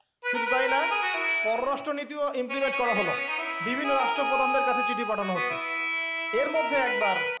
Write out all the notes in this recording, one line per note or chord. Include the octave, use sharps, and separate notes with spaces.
B4
A#4
B4
B4
A#4
A#4
G#4
F#4
E4
C#4
C#4
C#4
B3
C#4
B3
C#4
D#4
E4
G#4
A#4
G#4
F#4
B3
E4
A#4
A#4
B4
A#4
B4